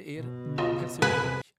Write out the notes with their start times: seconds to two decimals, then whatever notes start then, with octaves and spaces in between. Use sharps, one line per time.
0.18 B2
0.58 C#3 F4 D#5
1.02 C3 B4 G#5